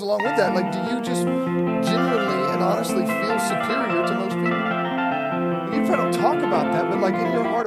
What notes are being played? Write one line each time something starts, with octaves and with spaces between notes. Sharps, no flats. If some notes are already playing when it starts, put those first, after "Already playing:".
A#5
D3 F5 A5
G3 A#3
E3
A#3
F3
C4
F3
A3 C4
F3 E5 G5
D5 F5
C4 E5 G5
D5 F5
D3 C5 E5
F3
A#3
E3
A3 C4
E3 C5 E5
G3 A#3 F5 A5
E3 E5 G5
D5 F5
A#3 C5 E5
A#4 D5
F3 C5 E5
D5 F5
A#3
F3
E5
A3 C4 D5 F5
F5
F3 E5 G5
G5 A#5
C4
F5 A5
D3 E5 G5
F3 C4
E3
A3 C4
F3 C5 E5
F4
A#3
F4
D3 F4
F4 A4
A3 C4 G4 A#4
F4 A4
E3
G3 A#3
F3 F4
E4
A#3 F4
E4 G4